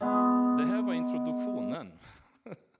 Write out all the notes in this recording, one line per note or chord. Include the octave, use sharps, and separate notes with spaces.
G#3 B3